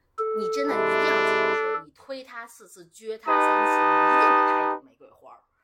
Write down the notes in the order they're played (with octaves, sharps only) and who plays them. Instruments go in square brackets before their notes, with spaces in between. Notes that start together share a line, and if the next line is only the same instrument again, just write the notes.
[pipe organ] A4
[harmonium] C3 G#3 E4 [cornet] D4
[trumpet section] D#4 G4 B4 D#5 A5 D#6